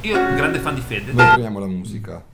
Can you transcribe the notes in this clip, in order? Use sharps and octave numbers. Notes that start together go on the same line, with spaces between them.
C#4 F#4
F4 A#4 A5